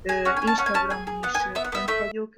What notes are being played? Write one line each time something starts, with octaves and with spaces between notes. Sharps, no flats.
G#4 G#5
C#4 F#5
G#5
C#4
A5
C#4 F#5
G#5
C#4 A5
G#4 G#5
G#4
B3 F#5
G#5
B3
B3 E5
F#5
B3 E5
A3 E5